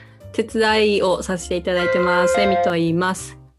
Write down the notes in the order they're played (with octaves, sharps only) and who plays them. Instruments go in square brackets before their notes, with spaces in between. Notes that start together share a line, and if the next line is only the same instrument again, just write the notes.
[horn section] C5 [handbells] F6 B6
[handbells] F5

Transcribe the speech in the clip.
手伝いをさせていただいてます。エミと言います。